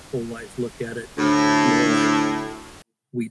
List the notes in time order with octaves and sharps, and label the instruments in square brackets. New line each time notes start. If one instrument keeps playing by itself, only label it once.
[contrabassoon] D2 [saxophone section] A2